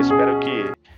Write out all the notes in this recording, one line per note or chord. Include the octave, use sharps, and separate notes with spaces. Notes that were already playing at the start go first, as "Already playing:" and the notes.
Already playing: B2 C#4
G#4